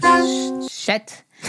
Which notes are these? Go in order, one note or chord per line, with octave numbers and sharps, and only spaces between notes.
C4 F4 F#4 C5